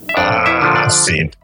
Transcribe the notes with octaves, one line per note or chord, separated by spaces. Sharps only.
E5
F2 D4 D5
E4 E5
D3 F3
D4 D5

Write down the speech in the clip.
Ah, sim.